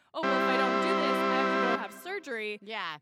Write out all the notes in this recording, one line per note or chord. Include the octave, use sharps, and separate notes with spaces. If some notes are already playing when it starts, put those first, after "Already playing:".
G3 C4 E4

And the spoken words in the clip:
Oh well, if I don't do this, I have to go have surgery. Yeah.